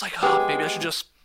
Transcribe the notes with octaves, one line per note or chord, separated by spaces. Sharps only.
F#3 G#3 B3 G4